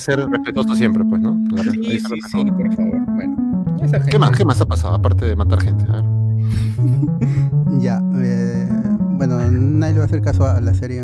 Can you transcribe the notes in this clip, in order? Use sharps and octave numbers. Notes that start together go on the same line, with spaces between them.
D4
C#4
A3
G#3
F#3
A3
A3
B3
A3
C#4
B3
F#3
E3
D3
C#3
D3
B2
A2
G#2
E2
G#2
F#2
E2
E2
F#2
G#2
A2
B2
C#3
E3
C#3
C#3
D3
F#3
F#3
A3
G#3
F#3
E3
F#2
G#2
A2
G#2
G#2
F#2
F#2
F#2